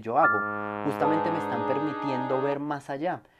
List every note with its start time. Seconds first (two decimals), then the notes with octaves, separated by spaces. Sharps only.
0.22 G#2 D6 F6 A6
1.00 D4 D#4 G#4 B4 A5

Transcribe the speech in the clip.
yo hago, justamente me están permitiendo ver más allá,